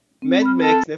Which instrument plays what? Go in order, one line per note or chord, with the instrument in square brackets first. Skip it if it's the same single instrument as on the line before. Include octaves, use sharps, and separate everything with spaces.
[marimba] C4
B5 F6
[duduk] A4